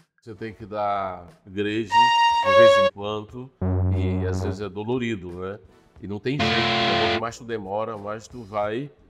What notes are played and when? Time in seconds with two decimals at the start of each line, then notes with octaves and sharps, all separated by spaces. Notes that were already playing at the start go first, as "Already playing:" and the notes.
1.92 A#5
2.46 C#5
3.61 F#2
6.40 A3 F4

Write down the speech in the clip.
Você tem que dar igreja de vez em quando e às vezes é dolorido, né? E não tem jeito, né? Quanto mais tu demora, mais tu vai